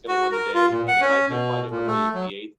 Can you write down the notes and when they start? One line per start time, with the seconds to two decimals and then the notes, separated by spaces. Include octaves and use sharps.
0.08 F#4
0.32 A#4
0.54 F4
0.71 A#2
0.88 F#5
1.01 C#4
1.30 B2
1.71 A#2
1.87 A3
2.14 F#3